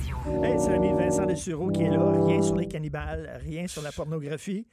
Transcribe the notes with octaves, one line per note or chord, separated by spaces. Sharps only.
F#2 D#3 F#3 A#3 D4
G2 E3 G3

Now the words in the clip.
Hey, c'est l'ami Vincent Dessureau qui est là. Rien sur les cannibales, rien sur la pornographie.